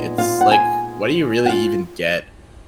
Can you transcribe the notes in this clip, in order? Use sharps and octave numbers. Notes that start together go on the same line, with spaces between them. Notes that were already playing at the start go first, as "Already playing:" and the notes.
Already playing: A#2 G#3 B3 D#4
F4 F5
F#5
G#4 G#5
F#5
F4 F5